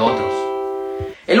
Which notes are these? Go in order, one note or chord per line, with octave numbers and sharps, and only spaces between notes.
E4 G4 C5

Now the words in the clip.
otros. El